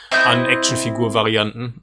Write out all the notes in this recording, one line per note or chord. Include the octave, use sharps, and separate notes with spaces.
C4 E4 D#5 G6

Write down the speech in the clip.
an Actionfigur-Varianten.